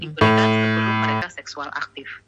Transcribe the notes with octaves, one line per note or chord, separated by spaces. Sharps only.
A2